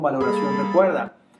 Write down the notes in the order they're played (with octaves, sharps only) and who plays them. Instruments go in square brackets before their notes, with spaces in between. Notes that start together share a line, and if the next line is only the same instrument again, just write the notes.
[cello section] G3 A#3 A4 [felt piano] G#4 [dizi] B5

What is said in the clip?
valoración. Recuerda,